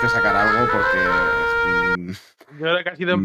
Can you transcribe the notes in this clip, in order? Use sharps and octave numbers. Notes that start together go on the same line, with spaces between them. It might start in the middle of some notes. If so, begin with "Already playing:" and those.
Already playing: A#4
A4
G#4
A4
B4
C5
C5
A4
A#4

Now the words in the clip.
que sacar algo porque. es- mm, Yo creo que ha sido en Mm.